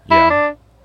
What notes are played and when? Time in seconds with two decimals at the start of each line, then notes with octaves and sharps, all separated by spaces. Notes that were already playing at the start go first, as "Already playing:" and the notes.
0.11 E4
0.30 D4